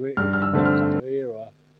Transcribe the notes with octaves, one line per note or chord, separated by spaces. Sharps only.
G2 F6
F6
E6
D3 A3 C4
F6